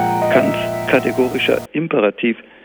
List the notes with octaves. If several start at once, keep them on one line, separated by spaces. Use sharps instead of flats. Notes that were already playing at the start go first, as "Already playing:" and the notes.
Already playing: A#2 F3 G#3 F#5 G5 A#5
D#5
E5